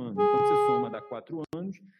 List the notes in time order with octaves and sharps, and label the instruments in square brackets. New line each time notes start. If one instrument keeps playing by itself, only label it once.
[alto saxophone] G#4